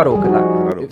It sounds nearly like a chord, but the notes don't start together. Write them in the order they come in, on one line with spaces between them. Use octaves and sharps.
G#4 G3 F3 F#4 D#4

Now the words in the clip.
Arouca, tá. Era o Arouca.